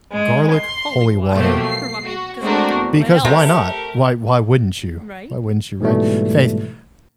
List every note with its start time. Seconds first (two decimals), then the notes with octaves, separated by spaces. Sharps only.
0.12 G#3
0.52 C6
1.35 B2 F3 F#3 A3 A#3 G4
1.67 C7
2.06 F#4
2.41 G#3 A3 C4 D4 F#4 A#4
2.73 E2
3.25 C3 A3 G4 A#4
5.80 G#2 B2 E3 G3 A3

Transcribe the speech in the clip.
garlic holy, water. I mean, because Because why not? Why why wouldn't you? Right. Why wouldn't you, right? Faith,